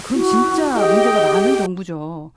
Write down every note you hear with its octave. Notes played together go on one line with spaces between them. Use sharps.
E4 F#4
G4 G#4 D#5 G5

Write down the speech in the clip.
그럼 진짜 문제가 많은 정부죠.